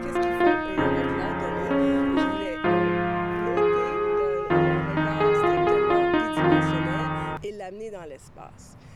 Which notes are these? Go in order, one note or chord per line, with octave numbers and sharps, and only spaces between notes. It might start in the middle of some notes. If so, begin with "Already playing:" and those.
Already playing: A#2 F3
F4
F4
D#4
F2 C#3 F3 D#4
C#4
D#4
G#2 F3 F4
G#4
F2 D#3 F4
D#4
G#4
F4
F4
G#4
F4
D#4
F2 D#3 D#4
F4
D#4